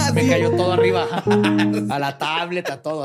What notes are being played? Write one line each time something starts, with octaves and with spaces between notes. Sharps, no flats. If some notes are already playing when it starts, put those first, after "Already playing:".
Already playing: G#2 D#3 A#3
A#4
C5
A#4
F4
F4
A#4
A#2 G#3 G#4
D#4